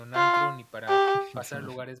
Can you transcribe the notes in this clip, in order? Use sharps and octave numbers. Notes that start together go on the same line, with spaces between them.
F4
G4